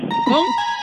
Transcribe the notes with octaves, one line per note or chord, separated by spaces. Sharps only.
A#5
B5
G#5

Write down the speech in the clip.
¿Con?